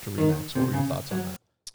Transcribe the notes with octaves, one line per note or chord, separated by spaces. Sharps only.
D#3
C3
C#3
F#3